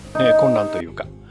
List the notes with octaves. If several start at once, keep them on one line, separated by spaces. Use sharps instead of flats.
D#4